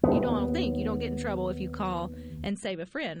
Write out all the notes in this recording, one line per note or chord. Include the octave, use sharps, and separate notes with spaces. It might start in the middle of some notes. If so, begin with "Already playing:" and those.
D#2 B3